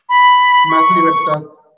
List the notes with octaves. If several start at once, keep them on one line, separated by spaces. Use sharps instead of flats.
B5
C#6